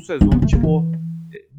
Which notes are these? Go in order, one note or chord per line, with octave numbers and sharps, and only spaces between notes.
D#4
B3
A3
A#3
E3